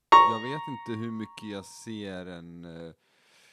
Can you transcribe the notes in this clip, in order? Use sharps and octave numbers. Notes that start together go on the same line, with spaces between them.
A#5 C#6